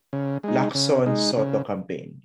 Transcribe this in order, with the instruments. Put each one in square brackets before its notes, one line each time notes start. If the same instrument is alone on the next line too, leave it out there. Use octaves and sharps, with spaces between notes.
[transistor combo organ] C#3
G#3 D#4
C#3
G#3 D#4
C#3